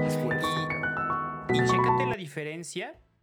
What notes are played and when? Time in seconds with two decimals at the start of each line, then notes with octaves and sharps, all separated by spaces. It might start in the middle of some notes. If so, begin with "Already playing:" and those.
Already playing: D#3 G#3 B3 B6
0.31 A6
0.44 C#6
0.57 A6
0.70 C#7
0.83 F#6
0.97 E6
1.10 C#6
1.49 B2 F#3 A3 B6
1.59 A6
1.69 C#6
1.79 B5
1.88 A5